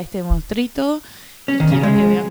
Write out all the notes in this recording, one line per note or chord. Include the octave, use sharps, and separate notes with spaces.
C#4
D#3
C#3
G#3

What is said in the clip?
este monstruito y quiero que vean